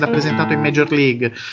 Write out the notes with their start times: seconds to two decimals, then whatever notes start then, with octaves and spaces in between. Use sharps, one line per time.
0.06 A#3
0.14 C#3
0.21 B2
0.29 A2